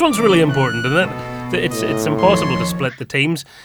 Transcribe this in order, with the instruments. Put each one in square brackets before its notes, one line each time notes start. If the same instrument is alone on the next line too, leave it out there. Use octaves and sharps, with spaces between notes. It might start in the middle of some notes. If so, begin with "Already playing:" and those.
[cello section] C#3 E3 A3 [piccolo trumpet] D6
[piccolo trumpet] F#6
[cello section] B2 [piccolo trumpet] A4
[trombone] A2 [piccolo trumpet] D#5
[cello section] D#2 F3 C#5 [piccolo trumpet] C6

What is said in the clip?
one's really important, and then it's it's impossible to split the teams.